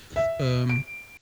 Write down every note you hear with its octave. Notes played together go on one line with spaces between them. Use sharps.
E5
D7